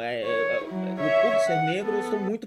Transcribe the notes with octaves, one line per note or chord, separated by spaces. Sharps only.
C#5
F#3 E4
C#5 E5
F#5
B3 A4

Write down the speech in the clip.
é, é, por ser negro, eu estou muito